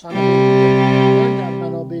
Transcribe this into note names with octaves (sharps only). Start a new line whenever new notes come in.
C3 G3